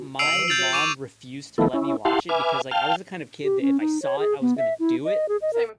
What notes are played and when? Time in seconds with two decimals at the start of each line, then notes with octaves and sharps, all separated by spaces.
0.19 E6 C7 D7 D#7 F7 F#7
0.48 G6 A6 F7 F#7
0.73 C#6 D6 D#7 F7
1.58 D#3 F3 A3 B3 E4 A4
1.73 C#4 E4
2.05 E4 G4 F5 F#5 A5 C6
2.29 B4 E5 G#5 D6 F6
2.71 F5 G5 A5 F6
3.44 G4
3.61 C#4
3.80 D#4
4.02 C#5
4.18 G#4
4.41 B3
4.58 E5
4.79 E4
5.05 D#5
5.28 G#4
5.42 D#5
5.53 A#4